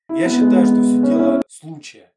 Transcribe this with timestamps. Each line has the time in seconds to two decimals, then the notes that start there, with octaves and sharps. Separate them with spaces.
0.09 E4
0.26 B3
0.41 G#3
0.56 B3
1.03 C#4
1.11 E4
1.19 C#4